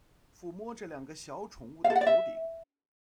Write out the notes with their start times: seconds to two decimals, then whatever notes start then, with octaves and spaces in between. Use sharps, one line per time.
1.84 F5
1.90 A4
1.95 F#5
2.01 D5
2.07 E5